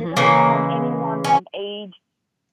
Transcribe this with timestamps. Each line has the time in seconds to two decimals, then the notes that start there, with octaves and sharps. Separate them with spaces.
0.16 C#3 E3 G#3 A#3
1.24 C#4